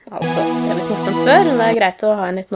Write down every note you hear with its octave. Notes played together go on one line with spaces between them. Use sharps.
E3 B3 G#5
B5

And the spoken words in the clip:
Altså, det har vi snakket om før, men det er greit å ha en liten